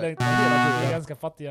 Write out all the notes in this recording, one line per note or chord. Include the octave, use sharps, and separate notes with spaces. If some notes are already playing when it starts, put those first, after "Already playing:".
B2 F#4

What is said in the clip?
det. Hela Vi är tiden. ganska fattiga.